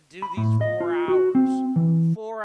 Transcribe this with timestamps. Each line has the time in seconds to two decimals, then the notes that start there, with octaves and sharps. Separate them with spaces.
0.22 B5
0.37 A2
0.61 D#5
0.81 F4
1.08 F#4
1.35 C4
1.76 E3